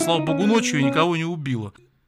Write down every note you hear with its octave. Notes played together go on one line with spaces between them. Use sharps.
E4
D#4
C#4
B3
C#4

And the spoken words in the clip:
Слава богу, ночью и никого не убило.